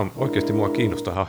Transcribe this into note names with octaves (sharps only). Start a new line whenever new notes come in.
G#3 A#3 D4 E4 A#4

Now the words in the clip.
on oikeasti mua kiinnostaa ihan